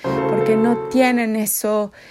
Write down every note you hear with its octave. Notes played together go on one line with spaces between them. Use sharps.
C#3 F#3 A3 C5
A4
A4